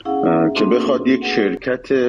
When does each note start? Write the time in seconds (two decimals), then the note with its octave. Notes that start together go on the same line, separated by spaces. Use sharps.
0.05 B3 C#4 E4 G#4 F5 F#5
0.24 E5 F#5 A#5
0.55 A3 A#3 C4 D4 F#4 A4
1.22 G#4 B4 F#5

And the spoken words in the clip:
که بخواد یک شرکت